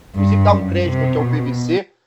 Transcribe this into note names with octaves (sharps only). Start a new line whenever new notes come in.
G2
F#2
C3
B2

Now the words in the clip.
Inclusive dá um crédito que é o PVC,